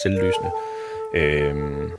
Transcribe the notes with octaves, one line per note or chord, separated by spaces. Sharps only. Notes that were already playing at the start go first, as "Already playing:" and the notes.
Already playing: D5
A#4
A4 A5
A#4 G5
A4 A5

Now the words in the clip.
selvlysende, øh,